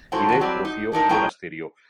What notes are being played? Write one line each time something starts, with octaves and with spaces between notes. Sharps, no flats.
A2 F#3 A#3 C#4 A4 C5
D#3 F#3
F#3 G3 C4 G4 D5
D#4
A3 D4 D#4 A#4
A2 F3 C#4 G#4 G5 A#5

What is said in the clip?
y de Rocío Monasterio.